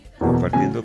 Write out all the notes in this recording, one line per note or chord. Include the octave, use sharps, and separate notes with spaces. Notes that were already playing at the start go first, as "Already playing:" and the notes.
E2 B2 A#3
C#3 F#3 G#5